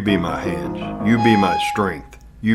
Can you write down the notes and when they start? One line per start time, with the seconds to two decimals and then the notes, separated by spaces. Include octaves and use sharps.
0.08 C2
0.27 C4
0.46 F3
0.63 G#2
0.81 G#1
1.00 G#1
1.17 F3 G#5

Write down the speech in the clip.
be my hands, you be my strength, you